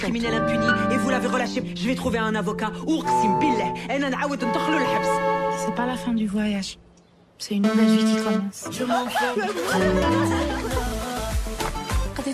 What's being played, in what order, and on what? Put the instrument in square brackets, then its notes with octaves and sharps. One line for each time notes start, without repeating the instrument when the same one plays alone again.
[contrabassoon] D#2 [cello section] A2 A3 D5 [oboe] G4
[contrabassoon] G2 [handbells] F#6
[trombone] B2 [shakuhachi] A5
[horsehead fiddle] A4 C#5
[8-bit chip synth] A3
[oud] F#3
E4